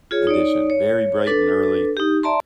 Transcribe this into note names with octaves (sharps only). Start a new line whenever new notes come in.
F4 G#4 C#5
D#4 C#5 D5
C#5
D4 A4 B4
D#4 G4
D5 E5 A5 A#5 C6